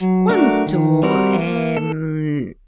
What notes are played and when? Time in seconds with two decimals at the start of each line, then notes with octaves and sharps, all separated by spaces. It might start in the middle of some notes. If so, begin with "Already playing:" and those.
Already playing: F#3
0.29 A3 D4 F#4 A#4
0.66 D#3
1.03 G3 C4 F#4 A#4
1.40 A#3
1.77 A4